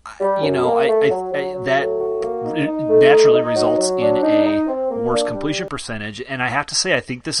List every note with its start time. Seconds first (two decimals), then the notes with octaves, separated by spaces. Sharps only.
0.20 G3
0.42 F#2
0.65 A#3
0.87 A3
1.09 F#3
1.32 F#3
1.54 F#3
1.77 A2
1.99 F#4
2.21 A#3
2.43 D#4
2.66 D#4
2.89 A3
3.11 D#4
3.33 D#4
3.55 F#3
3.78 F#3
4.00 D4
4.22 D#4
4.45 D#4
4.67 C4
4.90 A#3
5.13 D4
5.34 G3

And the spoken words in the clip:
you know, I, I, I that naturally results in a worse completion percentage, and I have to say, I think this